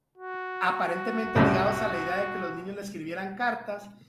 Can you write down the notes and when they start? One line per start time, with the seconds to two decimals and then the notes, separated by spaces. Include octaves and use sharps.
0.18 F#4
1.36 C2 F#2 A2